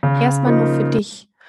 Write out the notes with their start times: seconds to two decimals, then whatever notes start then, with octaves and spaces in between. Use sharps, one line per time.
0.03 C#3
0.46 F3 A#3 D#4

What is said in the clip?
Erstmal nur für dich.